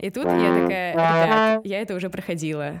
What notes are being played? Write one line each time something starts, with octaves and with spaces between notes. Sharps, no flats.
F2
E3
A3